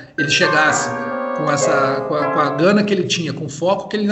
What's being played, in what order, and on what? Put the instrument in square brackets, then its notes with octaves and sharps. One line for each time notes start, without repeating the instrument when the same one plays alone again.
[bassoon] C#2 [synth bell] G6
[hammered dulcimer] D4 G4 C5 [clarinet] C#5
[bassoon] C#2 [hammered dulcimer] A#3 B3 G4
[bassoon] C4
[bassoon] G#3 [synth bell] C5 D#5 E5
[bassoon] D3 [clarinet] C#4 [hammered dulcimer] E4 C6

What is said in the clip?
ele chegasse com essa com a, com a, gana que ele tinha, com o foco que ele